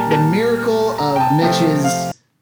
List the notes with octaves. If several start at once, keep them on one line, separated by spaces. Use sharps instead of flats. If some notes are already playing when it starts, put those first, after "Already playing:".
Already playing: A#2 G3 A#3 A5 A#5
A5
A#5
G5
A5
C3 F3 A3 G5
F5